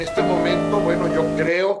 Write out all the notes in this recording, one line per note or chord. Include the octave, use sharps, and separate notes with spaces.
E5
A2 E3 A3 D4 G4 D#5 F5
D#5
D5 E5
D#5
D#5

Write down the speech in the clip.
este momento, bueno, yo creo